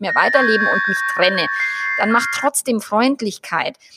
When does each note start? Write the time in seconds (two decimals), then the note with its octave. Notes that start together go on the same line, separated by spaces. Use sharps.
0.09 F#6 A#6
0.22 A6
0.34 C#6 G6
0.42 G#6
0.47 G6
0.60 F#6 G#6
0.72 G6
0.84 F#6 G6
0.97 G#6
1.10 D6 G6
1.22 G6
1.34 G6 G#6
1.48 A6
1.59 F#6 C7
1.84 F#6
2.11 F6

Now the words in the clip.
mehr weiterleben und mich trenne, dann macht trotzdem Freundlichkeit